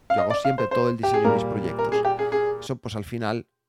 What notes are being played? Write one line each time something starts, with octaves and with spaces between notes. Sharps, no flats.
F5
D#5
D5
F5
C5
C5
G4
G#4
A#2 G3 A#3 A#4
A#4
G#4
G4
G#4
G#4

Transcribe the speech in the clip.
Yo hago siempre todo el diseño de mis proyectos. Eso pues al final